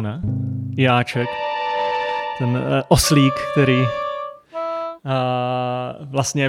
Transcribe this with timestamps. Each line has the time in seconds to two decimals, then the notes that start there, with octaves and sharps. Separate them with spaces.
0.23 G#2 C3
1.16 B4 D5 A5 A#5
3.04 C#5 D5 D6
4.55 E4